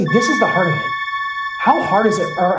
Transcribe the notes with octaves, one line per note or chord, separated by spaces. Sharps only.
C#6 A6